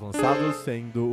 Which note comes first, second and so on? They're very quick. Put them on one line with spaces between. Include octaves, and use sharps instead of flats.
D4 G#4 C5 A4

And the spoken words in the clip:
lançados, sendo